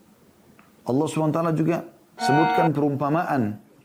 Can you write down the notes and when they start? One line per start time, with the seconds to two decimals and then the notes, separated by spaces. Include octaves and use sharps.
2.19 A#3 F#5